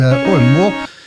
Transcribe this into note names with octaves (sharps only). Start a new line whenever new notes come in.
C#4 C#5
D#4